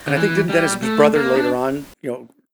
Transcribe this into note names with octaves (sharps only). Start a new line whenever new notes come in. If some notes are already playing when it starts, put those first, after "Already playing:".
D3
E3
G3
A3
A#3
D4